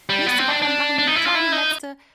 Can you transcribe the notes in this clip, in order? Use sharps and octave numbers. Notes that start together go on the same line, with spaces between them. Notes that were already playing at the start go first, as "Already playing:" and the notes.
G3
B3
C4
D4
D4
D4
D#4
E4
F4
E4
D#4